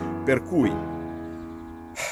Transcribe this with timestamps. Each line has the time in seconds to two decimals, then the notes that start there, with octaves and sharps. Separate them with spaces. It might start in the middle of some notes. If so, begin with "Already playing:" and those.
Already playing: F#2 E3 B3 G#4
0.62 E2 C#3 E3 G#3